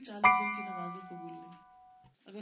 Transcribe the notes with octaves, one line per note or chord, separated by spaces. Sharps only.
F#5 B5 D6 C7 D7